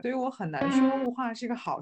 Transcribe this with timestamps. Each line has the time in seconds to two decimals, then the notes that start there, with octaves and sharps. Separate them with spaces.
0.61 C#4
0.73 C4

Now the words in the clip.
所以我很难说物化是一个好。